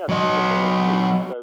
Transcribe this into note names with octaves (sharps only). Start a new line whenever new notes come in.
F#3 D#5